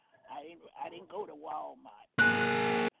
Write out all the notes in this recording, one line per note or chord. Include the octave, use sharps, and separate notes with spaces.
A#3 G#4 F#6